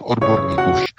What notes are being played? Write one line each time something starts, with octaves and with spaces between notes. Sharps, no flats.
C#3 E3 C#5 C#6
F#4 F#5